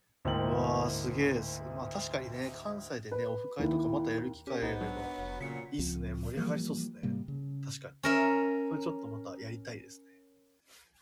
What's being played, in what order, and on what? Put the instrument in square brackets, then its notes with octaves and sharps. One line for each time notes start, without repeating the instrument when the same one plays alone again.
[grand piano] D2 G#2 A#3 E4 G5 F#7
[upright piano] B4
[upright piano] D#2 [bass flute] E4
[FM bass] C#4 [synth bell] G4 A#4
[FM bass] B1 [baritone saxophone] B3 [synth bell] D#4 C5 D#5
[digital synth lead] F#3 [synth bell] D4
[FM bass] F1
[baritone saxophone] A#2 [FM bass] C#3 [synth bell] B6 C#7
[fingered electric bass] C#2 F3 C4
E3 F3 G3 A#3
G#2 C3 G3 A#3
C#3
[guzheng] C#4 A#4 E5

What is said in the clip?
うわー、すげえ。まあ確かにね、関西でね、オフ会とかまたやる機会あれば、いいっすね。盛り上がりそうっすね。確かに。これちょっとまたやりたいですね。